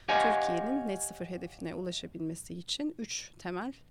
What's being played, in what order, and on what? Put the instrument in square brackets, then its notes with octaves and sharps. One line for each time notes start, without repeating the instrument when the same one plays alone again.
[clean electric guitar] G4 C#5 D#5 F5 F#5 G#5